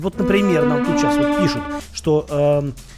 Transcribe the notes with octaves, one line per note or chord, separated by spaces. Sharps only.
B3
D4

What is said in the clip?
Вот, например, нам тут сейчас вот пишут, что эм,